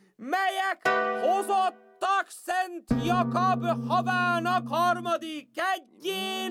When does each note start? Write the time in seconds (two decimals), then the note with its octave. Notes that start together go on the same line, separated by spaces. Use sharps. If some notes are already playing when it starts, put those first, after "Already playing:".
0.85 A3 G4 B4 D#5 F#5
2.91 C3 A#3 B3